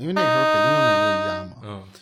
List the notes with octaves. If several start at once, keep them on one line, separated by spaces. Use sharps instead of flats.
D#4